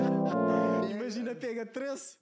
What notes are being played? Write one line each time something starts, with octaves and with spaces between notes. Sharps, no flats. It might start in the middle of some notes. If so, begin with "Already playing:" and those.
Already playing: E3 G3 C4
A#2 F3 A3 C#4 F4